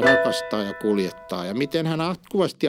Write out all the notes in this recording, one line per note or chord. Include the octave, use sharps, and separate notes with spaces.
B4 E5 A6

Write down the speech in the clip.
rakastaa ja kuljettaa ja miten hän jatkuvasti